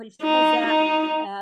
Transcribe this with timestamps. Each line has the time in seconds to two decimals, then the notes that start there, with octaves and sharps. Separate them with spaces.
0.22 D#4
0.66 D#4